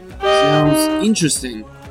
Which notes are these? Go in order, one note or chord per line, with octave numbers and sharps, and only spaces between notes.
G4 D#5
D#4